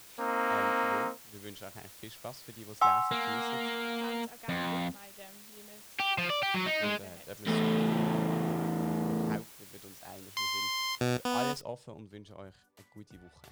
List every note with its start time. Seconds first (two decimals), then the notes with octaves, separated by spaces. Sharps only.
0.19 A#3 C4 D#4
2.81 F#5 G#5 C6 E6
3.11 A#3
4.49 F2
6.00 G4
6.18 F3
6.30 D5
6.43 G4
6.54 F#3
6.66 D#4
6.83 G#3
7.47 E2 A3
10.37 C6
11.01 B2
11.25 B3